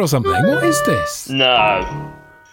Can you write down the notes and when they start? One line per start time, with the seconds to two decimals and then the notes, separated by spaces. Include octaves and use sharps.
0.24 G4
0.33 F#5
0.43 C#5
0.52 B4
0.61 D5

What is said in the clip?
or something? What is this? No.